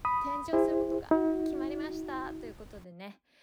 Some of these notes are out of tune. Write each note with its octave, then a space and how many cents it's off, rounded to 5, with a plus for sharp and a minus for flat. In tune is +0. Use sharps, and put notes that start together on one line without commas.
B5 +0 D#6 +0
E4 +5 G#4 -45 C5 +0
D#4 +45 F#4 +0